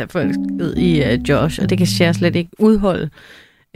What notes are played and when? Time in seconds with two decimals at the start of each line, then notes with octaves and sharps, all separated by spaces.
0.23 G3 C#4
0.73 C2 B3
1.61 A2 G3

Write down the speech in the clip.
er forelsket i uh, Josh, og det kan Cher slet ikke udholde.